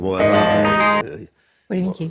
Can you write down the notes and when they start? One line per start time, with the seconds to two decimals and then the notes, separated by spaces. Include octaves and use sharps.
0.20 G#2 D#5
0.35 F3
0.50 G#2
0.65 D#4
0.80 G#3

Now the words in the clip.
Bon, on va pas. euh, euh,